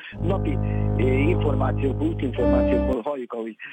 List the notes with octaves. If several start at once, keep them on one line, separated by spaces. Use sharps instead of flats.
G#1
C2 D4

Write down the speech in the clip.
napi információkból, útinformációkból halljuk, hogy